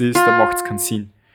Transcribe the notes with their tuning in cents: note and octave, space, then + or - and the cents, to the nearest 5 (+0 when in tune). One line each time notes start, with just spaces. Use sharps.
F4 +20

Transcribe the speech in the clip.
ist, dann macht es keinen Sinn.